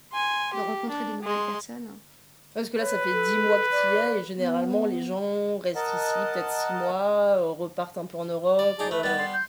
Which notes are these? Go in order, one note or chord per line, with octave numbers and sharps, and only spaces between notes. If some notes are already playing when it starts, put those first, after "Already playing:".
G#5 C6
G4
D4
G#3 C6
B4 C#5
A4
D5
B3
A#4 D#5 F#5 A5
D5
D#4 G#4 D5 A5 D6
A3 B4
G3 B3 A6
C6
G6